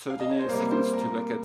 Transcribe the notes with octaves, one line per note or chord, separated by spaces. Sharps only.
F5
D#5
C#5
C5
C3 G3 A#3 A#4
C5
A#4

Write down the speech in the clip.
30 seconds to look at